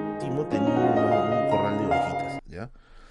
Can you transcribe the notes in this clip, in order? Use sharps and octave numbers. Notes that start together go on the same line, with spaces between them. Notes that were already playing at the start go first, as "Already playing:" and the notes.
Already playing: D#3 G#3 D#4
F3
F3 C#4
D#4
F#4
G#3 F4
D#5
C#3 F5
D#5
C#3
A#5
C#3
F5
C#3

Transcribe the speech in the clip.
Timo tenía un corral de ovejitas, ¿ya?